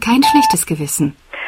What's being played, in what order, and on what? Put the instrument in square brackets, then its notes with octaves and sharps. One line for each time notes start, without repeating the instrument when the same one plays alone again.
[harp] A5